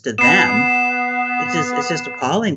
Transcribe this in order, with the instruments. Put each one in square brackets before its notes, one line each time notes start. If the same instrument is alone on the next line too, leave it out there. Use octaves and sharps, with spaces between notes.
[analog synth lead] B3 [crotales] C7 E7